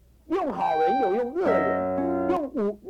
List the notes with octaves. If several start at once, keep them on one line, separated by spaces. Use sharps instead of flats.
G5
F#2 D#5 E5
C#4 F4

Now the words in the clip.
用好人，有用恶人，用武。